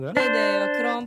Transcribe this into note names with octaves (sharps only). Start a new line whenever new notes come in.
D4 C5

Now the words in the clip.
거야? 네네 막 그런